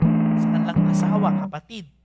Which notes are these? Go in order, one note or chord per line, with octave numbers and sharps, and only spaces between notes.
E3 A3 D4
E3 G3 D4